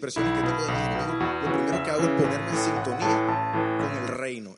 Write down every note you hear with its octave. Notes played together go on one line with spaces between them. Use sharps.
B1 E4
B2
B1
B2
E4
E2 F#4
C#3 E3 F#4
E2 E5
C#3 E3
A1
A2 E3
A1 F#5
F#5
A2 E3 A5
A1 A5
A2 E3
A1